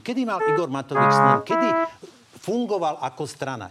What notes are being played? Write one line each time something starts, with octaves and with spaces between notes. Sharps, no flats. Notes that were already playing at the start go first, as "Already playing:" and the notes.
A4
C#3 G#3 G#4
E4